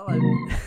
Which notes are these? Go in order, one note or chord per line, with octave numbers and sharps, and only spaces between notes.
C3 D#3 F#3 A#3 C6
A#5
C6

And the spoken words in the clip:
a live.